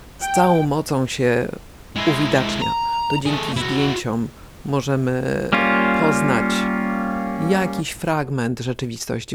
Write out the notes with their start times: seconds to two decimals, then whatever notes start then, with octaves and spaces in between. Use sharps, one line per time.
0.22 G5
1.96 G#3 E4
2.62 A#5
3.26 A3 G#4
3.57 E4 F#4
5.53 G3 A#3 C#4 F4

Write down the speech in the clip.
z całą mocą się uwidacznia. To dzięki zdjęciom możemy poznać jakiś fragment rzeczywistości.